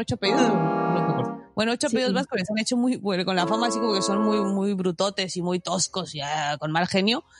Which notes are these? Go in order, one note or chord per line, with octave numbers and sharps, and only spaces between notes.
E3 G3 A#3 C#4
C4 E4 A4 C#5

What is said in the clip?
ocho apellidos, o no me acuerdo. Bueno, ocho Mm. Sí. apellidos vascos les han hecho muy, bueno, con la fama así como que son muy, muy brutotes y muy toscos y ah, con mal genio.